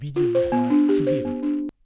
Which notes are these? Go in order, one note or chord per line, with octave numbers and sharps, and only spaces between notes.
F4
C5
B3
D4
G4
C5
B3
D4